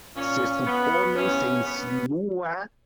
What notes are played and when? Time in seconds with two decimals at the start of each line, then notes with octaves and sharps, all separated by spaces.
0.15 A#2 C#4
0.66 B3
1.15 G2 E3 C#4
1.65 B3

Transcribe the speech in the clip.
se supone, se insinúa,